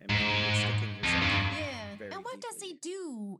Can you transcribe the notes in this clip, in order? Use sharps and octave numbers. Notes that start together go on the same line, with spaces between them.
G#2
F2
G2